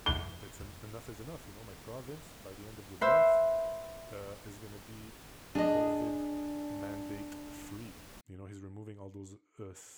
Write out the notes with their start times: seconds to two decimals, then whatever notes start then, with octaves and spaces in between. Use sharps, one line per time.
0.06 G7
3.01 B4 C5 E5
5.55 D4 G#4 D#5